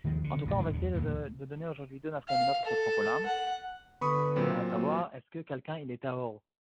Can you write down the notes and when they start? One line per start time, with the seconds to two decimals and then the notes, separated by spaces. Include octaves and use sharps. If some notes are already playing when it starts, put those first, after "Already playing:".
0.04 D#2 D#3 F3 G#3
0.24 D3
0.46 F#1 A#2
0.58 D1 G#2 G#3 D4
0.73 E2 G2
0.94 D2 G2 A#2 E3
2.29 F5
2.65 A4
3.26 F#5
4.01 D3 B3 B4 B5 C#6 D#6
4.36 A#2 F#3 C4
4.70 A#3 F#4